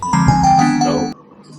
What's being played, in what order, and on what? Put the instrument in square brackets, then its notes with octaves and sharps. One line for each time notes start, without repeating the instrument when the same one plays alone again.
[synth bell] B5
D3 F3 G#3 C4 A#5
G#5
G5
D#3 G#3 B3 D4 F#5
F#5